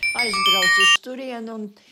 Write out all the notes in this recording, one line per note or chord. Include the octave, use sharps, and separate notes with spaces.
D7
C#7
D6
G7
A#6
F7